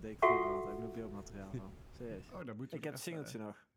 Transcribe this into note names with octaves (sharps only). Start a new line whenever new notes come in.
F4 F#4 A4 E5 F#5 C#6